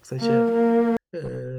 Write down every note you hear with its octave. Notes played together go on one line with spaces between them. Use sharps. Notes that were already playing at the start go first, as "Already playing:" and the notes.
A#3
A#3